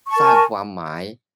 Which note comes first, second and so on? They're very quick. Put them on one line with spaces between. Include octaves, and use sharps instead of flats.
C#6 A5 A#4 G#5